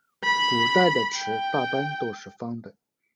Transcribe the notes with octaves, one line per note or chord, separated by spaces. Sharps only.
B5
G5